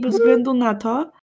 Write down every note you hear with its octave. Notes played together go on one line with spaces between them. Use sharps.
A3
G4
A#4